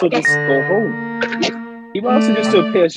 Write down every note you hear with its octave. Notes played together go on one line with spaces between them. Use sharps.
D3 A#6
A#3
A3 D5